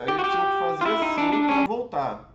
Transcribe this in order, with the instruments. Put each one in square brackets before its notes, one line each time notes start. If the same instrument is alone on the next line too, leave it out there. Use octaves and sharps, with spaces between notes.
[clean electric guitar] G4
F#4
G4
F4
E4
D#4
D4
D4
C#4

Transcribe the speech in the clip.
Aí eu tinha que fazer assim para voltar.